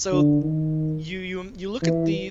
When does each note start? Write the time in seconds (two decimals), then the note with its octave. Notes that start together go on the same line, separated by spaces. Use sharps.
0.12 D3
0.41 D#3
1.82 E3